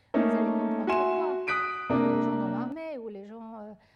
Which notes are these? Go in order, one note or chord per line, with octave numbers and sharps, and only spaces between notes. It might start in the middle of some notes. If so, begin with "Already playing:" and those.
A3 A#3 C#4 D#4 A4
F#4 E5 G#5 C6 E7
D#6 F#6 B6 D7 D#7
C3 A#3 D4 A#4